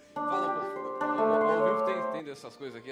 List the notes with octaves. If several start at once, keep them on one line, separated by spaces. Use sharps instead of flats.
D4
G4
G4
C5
D4
A3
C6
C#5
C5